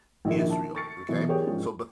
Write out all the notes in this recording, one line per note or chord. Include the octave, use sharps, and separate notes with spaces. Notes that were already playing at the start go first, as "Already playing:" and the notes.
A#1 D#3 D4 E4 A#4
A5
C#6 A6 C#7
B2 E3 F#3
G4 G#4 A#4 C#5 D5 G5
G#2 F3 C#4